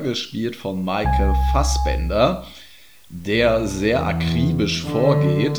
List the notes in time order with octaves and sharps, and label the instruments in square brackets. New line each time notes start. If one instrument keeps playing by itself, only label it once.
[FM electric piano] C2 G#5
[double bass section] B1
E2
D3